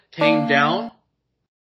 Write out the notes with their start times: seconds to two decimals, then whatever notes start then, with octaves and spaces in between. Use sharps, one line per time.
0.21 A#3 D4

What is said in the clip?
came down.